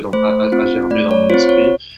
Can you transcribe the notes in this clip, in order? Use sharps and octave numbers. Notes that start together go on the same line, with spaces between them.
A3 C5
C4 F4
A3 D5
C#5
C4 F4 C5
C#5